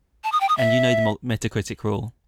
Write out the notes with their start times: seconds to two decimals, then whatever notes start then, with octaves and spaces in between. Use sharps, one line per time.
0.24 A5
0.32 D#6
0.41 G5
0.49 D#6
0.57 E5